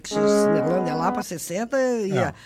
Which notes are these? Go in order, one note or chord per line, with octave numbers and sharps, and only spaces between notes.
G#3 C#4
B3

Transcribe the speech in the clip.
Que Cinelândia lá para 60, e, É.